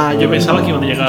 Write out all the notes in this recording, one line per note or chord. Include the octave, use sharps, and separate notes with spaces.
A2
F3
G2
D#3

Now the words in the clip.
Ah, yo, pensaba no, que iban a llegar.